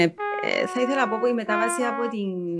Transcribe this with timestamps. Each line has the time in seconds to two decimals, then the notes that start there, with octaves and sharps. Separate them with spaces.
0.19 G#4
0.50 F#4
1.48 F4
1.81 C#4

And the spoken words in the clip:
Ε, θα ήθελα να πω που η μετάβαση από την